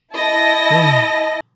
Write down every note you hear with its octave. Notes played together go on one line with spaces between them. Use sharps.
E4 D#5 A5 A#6